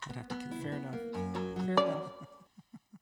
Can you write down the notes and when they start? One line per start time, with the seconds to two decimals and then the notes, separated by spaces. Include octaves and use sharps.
0.09 B3
0.30 B3
0.51 E4
0.72 B3
0.93 A#3
1.14 F#2
1.35 F#3
1.56 F#3
1.77 C#4 D5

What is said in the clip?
I'd have to kill you. Fair enough. Fair enough.